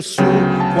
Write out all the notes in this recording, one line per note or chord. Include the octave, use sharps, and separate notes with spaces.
D2 C#3 F#3 B3 G5
G5
A5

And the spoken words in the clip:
sul, com